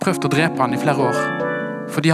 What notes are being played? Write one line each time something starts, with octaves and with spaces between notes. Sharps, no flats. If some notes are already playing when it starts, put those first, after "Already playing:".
D3 C#4 F4
C#4 F4
D3 B3
C#4
G#3 B3 D4
C#4 F4
D3 A4 C#5
D5
F3
B4 D5
A3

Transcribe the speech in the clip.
prøvd å drepe han i flere år. Fordi